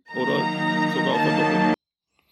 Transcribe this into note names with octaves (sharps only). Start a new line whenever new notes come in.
D#3 F#3 A#3 D#4 A#5
D#3 F#3 A#3 D#4 A5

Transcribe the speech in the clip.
oder sogar verdoppeln.